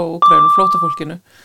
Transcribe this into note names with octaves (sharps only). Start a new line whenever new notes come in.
D6